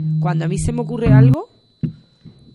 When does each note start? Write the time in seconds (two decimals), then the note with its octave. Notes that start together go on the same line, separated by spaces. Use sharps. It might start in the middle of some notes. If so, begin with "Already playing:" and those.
Already playing: D#3
1.06 C3